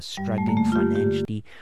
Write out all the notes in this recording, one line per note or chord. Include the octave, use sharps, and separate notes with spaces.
G2 G3
G3
A3
D3 A#3
A3
F4
G2 G4
G4
D3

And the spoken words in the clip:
struggling financially,